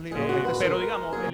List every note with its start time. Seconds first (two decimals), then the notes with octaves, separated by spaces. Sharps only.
0.11 A#2 G#3 G#4
0.29 F#4
0.45 B4
0.62 A#4
1.12 A#2 F#3 G#4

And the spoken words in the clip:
libros, Eh, este sí, pero digamos, el